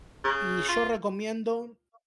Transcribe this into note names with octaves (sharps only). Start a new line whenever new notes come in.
C#3
F4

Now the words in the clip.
Y yo recomiendo